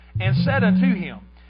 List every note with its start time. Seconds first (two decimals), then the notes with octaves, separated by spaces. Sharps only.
0.15 A2
0.26 C3
0.37 F3
0.48 A2
0.58 F#3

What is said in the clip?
and said unto him,